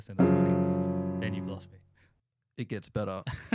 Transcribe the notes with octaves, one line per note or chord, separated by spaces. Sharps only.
F#2 C#3 F3